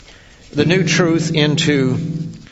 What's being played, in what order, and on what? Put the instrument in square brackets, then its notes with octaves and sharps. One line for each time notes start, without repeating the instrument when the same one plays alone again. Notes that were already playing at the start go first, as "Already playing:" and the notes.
[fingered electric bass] A2 D3 E3 F#3